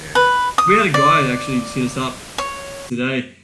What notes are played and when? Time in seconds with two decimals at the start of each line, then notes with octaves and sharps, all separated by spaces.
0.15 B4
0.58 D#6
0.94 D5
2.38 C#5